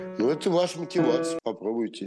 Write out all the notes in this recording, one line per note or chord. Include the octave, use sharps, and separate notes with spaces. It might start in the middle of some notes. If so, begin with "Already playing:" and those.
Already playing: F#3
E3